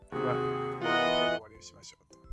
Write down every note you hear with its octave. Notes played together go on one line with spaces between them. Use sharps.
D#2 C3 F#4 G#4
E3 B3 F4 A#4 D#5 F#5